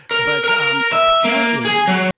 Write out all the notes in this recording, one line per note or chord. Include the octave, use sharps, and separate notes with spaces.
A#4
A#4 A#5
E5
A#3
G#4
F#3